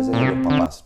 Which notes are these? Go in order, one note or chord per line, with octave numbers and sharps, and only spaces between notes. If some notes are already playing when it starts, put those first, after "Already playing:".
Already playing: C4
A#2
C3
D3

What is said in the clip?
veces de los papás.